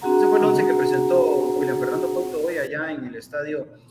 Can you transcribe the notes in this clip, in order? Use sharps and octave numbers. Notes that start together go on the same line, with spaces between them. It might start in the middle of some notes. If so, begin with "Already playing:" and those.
C4 D4 F#4 G#4 F#5 A#5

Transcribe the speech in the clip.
Ese fue el once que presentó William Fernando Coito hoy allá en el estadio